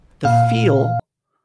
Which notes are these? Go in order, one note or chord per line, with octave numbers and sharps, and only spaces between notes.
A#2 F5